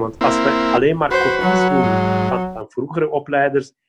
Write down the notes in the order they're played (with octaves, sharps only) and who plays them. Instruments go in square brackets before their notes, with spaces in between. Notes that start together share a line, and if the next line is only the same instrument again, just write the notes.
[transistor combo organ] A#3 C4 E4
[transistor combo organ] F#4 B4 [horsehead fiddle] C5
[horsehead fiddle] F#3
[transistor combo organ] G#2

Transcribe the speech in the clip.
Want als we alleen maar kopies doen van, van vroegere opleiders,